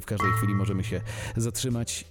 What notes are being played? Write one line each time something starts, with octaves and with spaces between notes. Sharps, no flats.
A2 E6 A#6